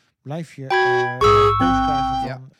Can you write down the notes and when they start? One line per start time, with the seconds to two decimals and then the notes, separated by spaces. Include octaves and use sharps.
0.71 F#4 G5 B5 G#6
1.21 A#1 G#2 G#4 C#6 E6
1.60 A1 C4 G5 F#6